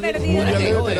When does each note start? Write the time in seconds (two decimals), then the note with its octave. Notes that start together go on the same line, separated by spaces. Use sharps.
0.15 F2
0.29 F#2
0.45 G2
0.64 F2